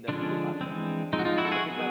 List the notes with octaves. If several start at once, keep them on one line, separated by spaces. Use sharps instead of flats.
D3 F3 G#3 C#4 D4
E3 G#3 C4
F3 G#3 C4 D#4
F#4
D#4 F4
E4 F#4
A4
F#4 G#4
F#3 B3